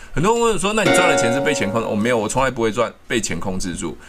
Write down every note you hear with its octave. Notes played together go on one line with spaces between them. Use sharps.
C#4 A#4 F5 F#5